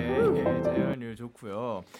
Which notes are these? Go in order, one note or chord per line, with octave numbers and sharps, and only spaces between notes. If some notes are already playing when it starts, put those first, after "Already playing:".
Already playing: E2
G4
C3 E3 G3
A4
E2 C5
D5
C3 E3 G3